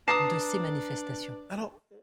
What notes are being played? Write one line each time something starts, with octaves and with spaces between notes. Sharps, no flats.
D4 B4 A5 A#5 D6 D#6 C7